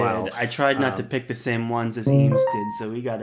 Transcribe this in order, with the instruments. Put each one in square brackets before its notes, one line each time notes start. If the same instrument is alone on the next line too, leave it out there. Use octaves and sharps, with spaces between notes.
[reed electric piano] C#3
C5
A#5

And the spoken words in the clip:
well. I tried not to Um, pick the same ones as Eames did, so we got